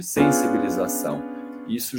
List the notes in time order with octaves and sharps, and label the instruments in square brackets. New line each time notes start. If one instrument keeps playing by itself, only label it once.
[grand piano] B3 C#4 D4 F4 G#4